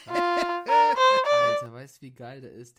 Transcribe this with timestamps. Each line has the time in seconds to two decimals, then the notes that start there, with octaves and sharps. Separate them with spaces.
0.11 F4
0.69 A#4
0.98 C5
1.27 D5